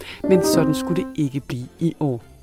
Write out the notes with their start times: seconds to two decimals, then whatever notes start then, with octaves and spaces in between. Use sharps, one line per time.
0.24 D4
0.34 G4
0.43 D#4
0.53 C4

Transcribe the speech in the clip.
men sådan skulle det ikke blive i år.